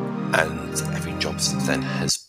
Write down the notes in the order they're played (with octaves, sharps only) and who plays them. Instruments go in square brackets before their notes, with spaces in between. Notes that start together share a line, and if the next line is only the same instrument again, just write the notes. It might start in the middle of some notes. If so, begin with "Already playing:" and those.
Already playing: [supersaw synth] C3 D#3 G3 A#3
D#6
F2 D#3 G3 F6
D#6
C#3 G3 C4